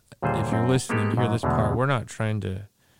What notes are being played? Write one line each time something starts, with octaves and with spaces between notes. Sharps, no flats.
D#2 A#2 D3 G3 G#4 C5
F#2 C4
G#3 A#3 B3 D#4 G4 A4
G#2 F#3
E2 B2 D3 G#3 A3